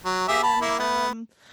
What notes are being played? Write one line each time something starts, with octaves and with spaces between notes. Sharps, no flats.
F#3
G4 G#4 E5
A5 B5
A#3 E4
B3